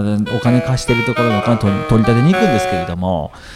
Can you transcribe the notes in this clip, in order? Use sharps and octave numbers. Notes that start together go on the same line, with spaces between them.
B4
E3
A#4
D#4
F#4
A2
D#3
G4
F#3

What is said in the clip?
お金貸してるところのお金取り取り立てに行くんですけれども